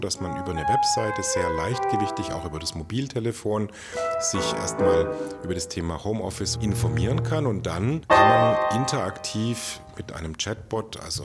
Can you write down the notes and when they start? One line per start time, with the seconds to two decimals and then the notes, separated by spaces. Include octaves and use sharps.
0.16 C#4
0.55 G#5
0.97 C5
1.35 B4
1.72 G4
2.04 E4
3.92 B4 E5
4.35 A1 B4 C#6
4.78 D3 G3 D#4 B4
6.22 D#2 A#2
8.10 G4 C5 D#5 A5 C#6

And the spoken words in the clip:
dass man über eine Website Seite sehr leichtgewichtig, auch über das Mobiltelefon, sich erstmal über das Thema Homeoffice informieren kann und dann kann man interaktiv mit einem Chatbot, also